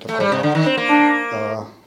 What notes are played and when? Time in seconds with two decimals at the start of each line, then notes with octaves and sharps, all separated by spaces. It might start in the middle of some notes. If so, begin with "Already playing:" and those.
0.09 A3
0.20 G3
0.32 C3
0.43 D3
0.55 D#3
0.66 C4
0.77 A#3
0.89 D4